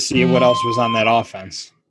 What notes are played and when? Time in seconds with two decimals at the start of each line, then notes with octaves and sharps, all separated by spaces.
0.16 F3
0.35 C6